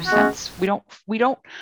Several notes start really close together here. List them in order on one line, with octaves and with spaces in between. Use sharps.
F#4 B3 G#3 A3 C#4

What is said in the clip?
new sense. We don't we don't